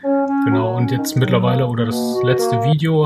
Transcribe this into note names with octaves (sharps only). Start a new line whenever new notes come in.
C#4
C#4
F#3
C#4
D#3
F#3
A#3
A#3
B2
F#4
A#3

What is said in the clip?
Genau, und jetzt mittlerweile, oder das letzte Video